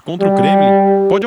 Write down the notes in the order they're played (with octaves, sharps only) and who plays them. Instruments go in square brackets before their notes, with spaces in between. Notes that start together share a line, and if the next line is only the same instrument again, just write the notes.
[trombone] G3